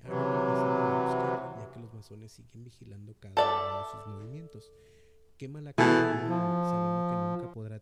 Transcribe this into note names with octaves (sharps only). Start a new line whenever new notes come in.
C3 E3 F#3
A4 D5 E5
B2 E3 G#4 A4
F3